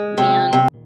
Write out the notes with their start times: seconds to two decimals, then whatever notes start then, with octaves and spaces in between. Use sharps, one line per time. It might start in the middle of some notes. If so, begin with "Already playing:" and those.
Already playing: G#3
0.18 C3
0.53 C3